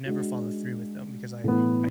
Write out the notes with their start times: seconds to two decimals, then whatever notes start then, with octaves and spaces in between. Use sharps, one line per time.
0.06 G#3 D4 F#4
1.44 A2 E3 B3